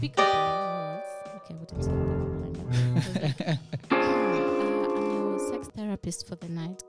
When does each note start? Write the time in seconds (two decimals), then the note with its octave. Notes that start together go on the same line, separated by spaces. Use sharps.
0.17 G4 B4 D5 D#5
1.72 F1 D#2
2.65 B2
3.91 C#4 D4 F4 G#4 C5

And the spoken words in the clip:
pickup line was okay, I wouldn't say a pickup line, but like, uh, I'm your sex therapist for the night.